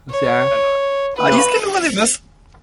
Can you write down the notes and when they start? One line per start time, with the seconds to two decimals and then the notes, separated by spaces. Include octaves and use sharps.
0.10 C#5
1.16 B4